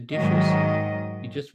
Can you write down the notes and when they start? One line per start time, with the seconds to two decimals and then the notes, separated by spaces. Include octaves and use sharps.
0.13 G#2 D#3 F#3 D#5